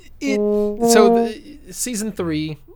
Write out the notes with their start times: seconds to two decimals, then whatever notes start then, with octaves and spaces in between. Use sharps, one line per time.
0.28 G#3
0.80 A#3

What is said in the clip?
it so the, season three.